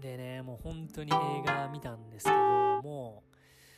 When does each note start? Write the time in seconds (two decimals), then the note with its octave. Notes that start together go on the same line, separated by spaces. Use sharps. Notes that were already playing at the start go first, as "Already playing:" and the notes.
1.11 E3 G4 G5
1.47 A#3 F4 G#4
2.25 D#4 F#4 G4 A4 G#5